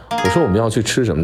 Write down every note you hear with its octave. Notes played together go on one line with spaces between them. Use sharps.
A#3
G#4
A#4